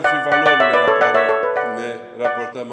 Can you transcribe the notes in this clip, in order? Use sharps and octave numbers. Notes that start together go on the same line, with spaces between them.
D5 F#5
D5 F#5
D5 F#5
C#5 E5
B4 D5
A4 C#5
D5 F#5
C#5 E5
A4 C#5
B4
D5 F#5
D5 F#5